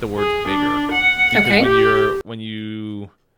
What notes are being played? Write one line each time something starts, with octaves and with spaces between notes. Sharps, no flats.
G#4
D4
F#5
G4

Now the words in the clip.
the words bigger because Okay. when you're when you